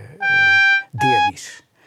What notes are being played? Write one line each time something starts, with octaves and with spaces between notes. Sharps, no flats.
G5
G#5